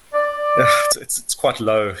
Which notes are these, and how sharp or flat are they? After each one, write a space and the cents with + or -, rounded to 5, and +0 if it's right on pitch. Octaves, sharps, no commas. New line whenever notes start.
D5 +10